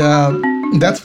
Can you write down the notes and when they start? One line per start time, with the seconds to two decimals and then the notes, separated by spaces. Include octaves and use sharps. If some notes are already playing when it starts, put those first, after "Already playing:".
0.01 D4
0.13 B5
0.30 F#4
0.43 C4
0.63 D4
0.82 E5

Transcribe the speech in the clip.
uh, that's